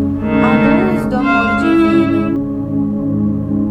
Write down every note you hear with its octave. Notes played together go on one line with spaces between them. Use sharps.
D#3 A3
C5 F5
E4